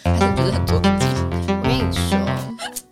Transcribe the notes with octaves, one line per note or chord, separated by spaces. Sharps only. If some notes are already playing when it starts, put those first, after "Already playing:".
F2
G3
C3
F2
F2
G3
C3
F2
F2
G3
C3
F2
F2
G3
C3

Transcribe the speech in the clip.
还是你就是很做自己？我跟你说，